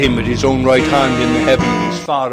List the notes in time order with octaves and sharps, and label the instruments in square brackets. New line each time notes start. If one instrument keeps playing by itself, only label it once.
[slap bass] G1 D#3
[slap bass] D2 E3 [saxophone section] D#3
[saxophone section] G2 B3 [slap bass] F3 D4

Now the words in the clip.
him at his own right hand in the heavenlies, far